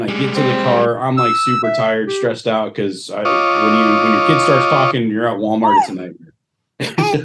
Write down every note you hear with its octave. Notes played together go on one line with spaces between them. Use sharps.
G3 G#3
C4
E6
E5
G4
F4 C#5 D#5 D6